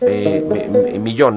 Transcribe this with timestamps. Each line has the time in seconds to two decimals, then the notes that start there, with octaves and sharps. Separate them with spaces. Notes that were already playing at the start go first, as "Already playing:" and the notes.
0.01 B3
0.26 D#3
0.51 G#3
0.74 B3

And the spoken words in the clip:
eh, mi- mi- millón